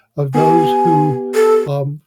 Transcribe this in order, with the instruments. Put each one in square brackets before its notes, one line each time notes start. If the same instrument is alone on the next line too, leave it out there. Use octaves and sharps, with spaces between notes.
[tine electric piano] B3 G4 [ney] G#5
[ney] A4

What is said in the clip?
of those who um,